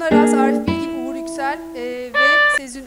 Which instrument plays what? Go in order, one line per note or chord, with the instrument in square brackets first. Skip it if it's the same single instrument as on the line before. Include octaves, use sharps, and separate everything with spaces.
[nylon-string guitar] A#3 D4 G#4
E4
[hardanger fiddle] D5